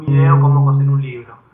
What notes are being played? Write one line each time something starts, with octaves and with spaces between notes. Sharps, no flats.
C#3